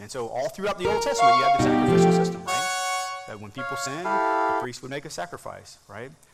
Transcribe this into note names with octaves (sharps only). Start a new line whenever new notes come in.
A#4
F5 C#6
B2 G3 D#4 G4
F3 A3
C#5 F#5
C#5 F5
E4 G4 A4 F5